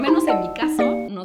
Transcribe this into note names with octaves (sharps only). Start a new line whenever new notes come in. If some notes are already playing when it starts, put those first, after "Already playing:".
D#4 E4 G4 C5 C6
D5 D#5 F#5 A5 E6
D#4
A#3 G4 D5 F5 C#7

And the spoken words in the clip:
menos en mi caso, no